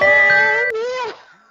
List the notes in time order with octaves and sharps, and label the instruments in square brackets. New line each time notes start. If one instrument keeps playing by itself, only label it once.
[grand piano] D5 [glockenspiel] B6
[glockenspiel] G6